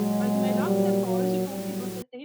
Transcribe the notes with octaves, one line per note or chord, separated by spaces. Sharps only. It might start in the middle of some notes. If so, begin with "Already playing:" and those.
Already playing: A#2 F#3 G#3
G3
F#3
A2 F#3 G3